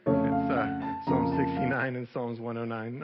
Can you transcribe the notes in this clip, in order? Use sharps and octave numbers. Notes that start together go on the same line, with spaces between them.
F2 C#3 A3 C#5
F5
F#5
A5
F2 C#3 F3 A#3 A#5
A5
F5